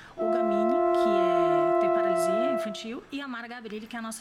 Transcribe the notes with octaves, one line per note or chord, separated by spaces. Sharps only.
F4 E5